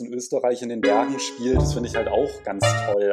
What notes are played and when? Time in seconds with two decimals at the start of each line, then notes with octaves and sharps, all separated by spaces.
0.83 C#4 G#4 B4 B5
1.54 C2 F#2 D3
1.94 G#4
2.62 A2 D5 F5 D#6 E6 A#6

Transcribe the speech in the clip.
in Österreich in den Bergen spielt, das finde ich halt auch ganz toll.